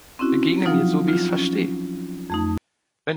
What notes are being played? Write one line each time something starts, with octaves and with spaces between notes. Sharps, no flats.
C4 C#4 E4 F#4
F3 F#3 D#4 F4
F4
C#4
F2 A3 D#4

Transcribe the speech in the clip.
Begegne mir so, wie ich es verstehe wenn